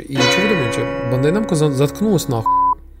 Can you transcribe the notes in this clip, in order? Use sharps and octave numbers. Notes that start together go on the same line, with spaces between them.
C#3 F4 B4